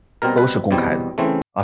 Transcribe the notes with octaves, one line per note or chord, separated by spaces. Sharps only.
B2 G3 C4 A#4
B4
E2 B2 G3 C4
C#3 E3 A3 C4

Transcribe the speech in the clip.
都是公开的啊。